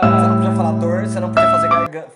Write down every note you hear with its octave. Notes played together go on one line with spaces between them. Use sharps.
A2 G3 E5 E6
E5 E6
D6